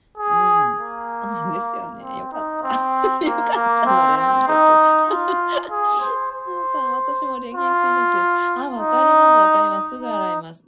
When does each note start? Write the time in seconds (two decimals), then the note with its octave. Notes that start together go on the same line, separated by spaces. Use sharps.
0.17 G#4
0.79 A#3
2.02 C4
2.32 D#4
2.63 C4
3.25 A#3
3.55 A#3
3.86 C4
4.17 C4
4.48 D#4
5.09 F4
5.71 G#4
6.01 C5
6.32 C5
7.54 F4
8.78 D#4
10.00 D#4